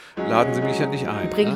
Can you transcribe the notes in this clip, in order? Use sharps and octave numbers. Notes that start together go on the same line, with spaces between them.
F#3 G#3 C#4
F#3 G#3
F#3 G#3
F#3
F#3 D#4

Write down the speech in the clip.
laden Sie mich ja nicht ein. Bring ne?